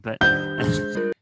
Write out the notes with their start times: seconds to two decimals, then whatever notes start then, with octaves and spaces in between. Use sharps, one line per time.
0.21 D#3 G3 D4 G4 C5 G6
0.58 G#3 D4 G#4 C5
0.95 G3 D4 F4 A#4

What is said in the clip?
but